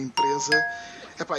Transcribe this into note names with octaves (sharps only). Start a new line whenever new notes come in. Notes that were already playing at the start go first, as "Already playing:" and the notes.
A#5
F5 G#6